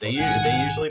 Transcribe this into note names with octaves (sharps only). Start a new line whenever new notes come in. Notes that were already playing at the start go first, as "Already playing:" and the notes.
A#1 G#2 D#3 F#5 G#5